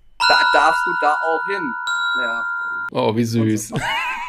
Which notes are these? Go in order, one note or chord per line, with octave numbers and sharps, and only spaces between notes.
A#5 B5 F6 F#6
F6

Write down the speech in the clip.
da, darfst du da auch hin. Ja. Oh, wie süß.